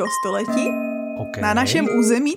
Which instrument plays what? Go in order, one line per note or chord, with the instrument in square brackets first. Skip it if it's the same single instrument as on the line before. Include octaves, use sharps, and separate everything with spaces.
[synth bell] C6 A#6
[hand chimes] A#3 C#4 D#5
[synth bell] D#7
G#4 A#4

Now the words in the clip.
století okay. na našem území,